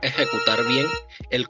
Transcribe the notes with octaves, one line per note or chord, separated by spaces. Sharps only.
A#4 E6 F6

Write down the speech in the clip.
ejecutar bien el